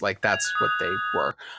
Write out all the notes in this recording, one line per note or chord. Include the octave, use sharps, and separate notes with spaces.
G#6
F7
F#6
D#6
G6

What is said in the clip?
Like that's what they were.